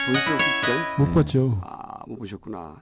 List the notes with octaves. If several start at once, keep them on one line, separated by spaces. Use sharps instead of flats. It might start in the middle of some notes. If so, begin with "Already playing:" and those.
Already playing: C#4 C#5
D#5 F#5
E4
C#5 E5
E4 B4 D#5